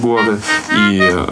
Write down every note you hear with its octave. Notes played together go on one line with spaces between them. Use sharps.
A#4
D#4
D#4
F4
D#5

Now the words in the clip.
горы и